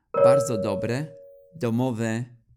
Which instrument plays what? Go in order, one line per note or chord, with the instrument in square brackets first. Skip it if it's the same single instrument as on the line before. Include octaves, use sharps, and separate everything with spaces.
[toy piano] A#4 C#5